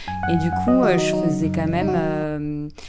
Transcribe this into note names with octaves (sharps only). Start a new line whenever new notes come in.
F#2 G#5
F#2 F#5
F#2
F#2 F#5
F#3 D#5
D#3 F#4
F#3 D#4
F#3 D#4
C#3
F#2
C#3
C#3
D#4
F#3 F#4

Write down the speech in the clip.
Et du coup, je faisais quand même.